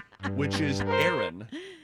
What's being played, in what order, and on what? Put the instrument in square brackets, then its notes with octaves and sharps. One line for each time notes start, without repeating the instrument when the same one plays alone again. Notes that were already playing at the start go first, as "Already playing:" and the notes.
[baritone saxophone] G2
[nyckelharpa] A#4 C5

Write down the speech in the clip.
which is Aaron.